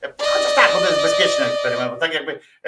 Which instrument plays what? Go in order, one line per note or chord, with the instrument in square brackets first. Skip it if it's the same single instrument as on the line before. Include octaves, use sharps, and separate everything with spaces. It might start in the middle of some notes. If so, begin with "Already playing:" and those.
[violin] D5 D#5